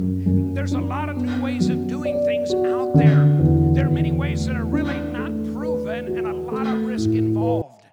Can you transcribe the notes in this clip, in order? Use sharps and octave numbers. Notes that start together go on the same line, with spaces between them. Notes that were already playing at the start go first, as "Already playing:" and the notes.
Already playing: F#2 F#3
F#2
D4
B3
F#3
D5
F#4
D3
E2
E2
A3
D4
A3
B4
F#4
A3
A2
B4